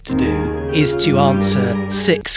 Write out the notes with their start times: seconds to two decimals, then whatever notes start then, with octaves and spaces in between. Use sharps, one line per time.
0.09 D#2 D#3 C4
0.25 G#4
0.41 G#4
0.56 C#3 G#4
0.69 G4
0.81 F4
0.93 F4
1.04 G2 G3 F4
1.28 G4
1.41 A#4
1.52 G#4
1.69 G#4
1.75 A#4
1.92 G4
1.98 G#4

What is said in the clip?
to do is to answer six